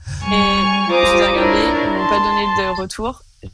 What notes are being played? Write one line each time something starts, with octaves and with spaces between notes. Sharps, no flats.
G3 G#5 C#6 F6
F4 C5 A#5 D6 D#6
D4 E4 A#4 C#5
A5 C6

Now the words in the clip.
Et je les ai regardés, ils m'ont pas donné de retour.